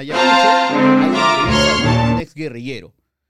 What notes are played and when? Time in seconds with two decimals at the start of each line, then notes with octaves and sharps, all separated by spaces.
0.13 C4 F4 C5 F5 A5 A#5
0.71 D3 G#3 C4
1.13 F4 E5 A#5 D6
1.48 D2 C#5 C6 F6
1.80 D#2 A#2 A5